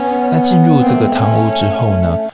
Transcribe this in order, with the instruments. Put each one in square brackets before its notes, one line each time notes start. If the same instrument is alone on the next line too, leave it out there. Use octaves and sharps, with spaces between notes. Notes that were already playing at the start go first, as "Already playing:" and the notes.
Already playing: [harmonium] B3 [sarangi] C#4
[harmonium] A#3 [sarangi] C4
[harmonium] A3
G#3
A3
[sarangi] C#4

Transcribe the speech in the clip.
那进入这个汤屋之后呢，